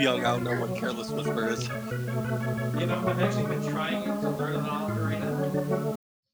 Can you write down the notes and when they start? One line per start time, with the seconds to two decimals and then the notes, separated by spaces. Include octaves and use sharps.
0.09 F#3
0.15 D4
0.26 B2
0.37 F4
0.42 B2
0.59 F#3
0.76 A3
0.92 A3
1.09 D3
1.25 A3 F#4
1.41 A3
1.47 A4
1.58 B2
1.69 C#5
1.75 A3
1.91 B2 B4
2.07 A3 C#5
2.24 B2 B4
2.40 A3 C#5
2.57 B2 C#5
2.74 A3 D4
2.90 F#3 F4
3.07 B2 F#4
3.23 G#3 G#4
3.39 D3
3.45 F#4
3.56 G#3
3.68 D4
3.73 G#3
3.89 G#3 B3
4.06 G#3 C#4
4.22 D3 C#4
4.39 D3 B3
4.55 G#3 C#4
4.72 G#3 D4
4.88 A2 F4
5.05 G#3 C#4
5.22 D3 C#4
5.31 B3
5.38 F#3 C#4
5.54 D3 D4
5.71 A3 F#4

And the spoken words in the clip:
young. I don't know what Careless Whisper is. you know, I've actually been trying to learn an ocarina.